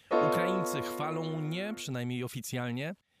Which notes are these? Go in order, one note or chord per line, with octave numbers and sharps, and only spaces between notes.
B3 F4 A4 C#5 D#5